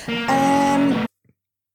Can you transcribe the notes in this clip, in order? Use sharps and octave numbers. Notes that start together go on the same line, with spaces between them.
A#3
C#3 A#3
A2 B3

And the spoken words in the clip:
Um,